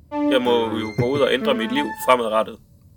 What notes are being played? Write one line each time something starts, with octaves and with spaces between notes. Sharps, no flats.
D4
G#2
C7
A3
A5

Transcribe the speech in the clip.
jeg må jo gå ud og ændre mit liv fremadrettet.